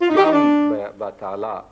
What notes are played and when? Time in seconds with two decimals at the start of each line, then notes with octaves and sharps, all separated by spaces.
0.01 F4
0.09 D#4
0.17 G4
0.25 D#4
0.33 D4